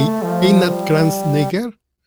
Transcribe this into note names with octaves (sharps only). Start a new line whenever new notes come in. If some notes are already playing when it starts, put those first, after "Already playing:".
Already playing: A3
F3
G3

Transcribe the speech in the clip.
Einat Kranz-Neger,